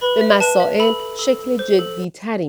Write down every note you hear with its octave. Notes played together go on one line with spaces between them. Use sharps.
B4 B5
E5
B4 A5
E5
A4 B5
A4
A4
A4
C5
A4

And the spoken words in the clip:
به مسائل شکل جدیتری